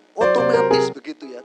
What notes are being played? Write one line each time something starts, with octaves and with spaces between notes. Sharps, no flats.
F#3 C5 D5
C3 C5 D5
F#3 A#4 C5
C3 G#4 A#4